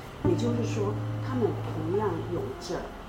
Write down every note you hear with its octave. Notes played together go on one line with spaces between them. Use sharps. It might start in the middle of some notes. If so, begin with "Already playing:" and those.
A2 D4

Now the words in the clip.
也就是说，他们同样有着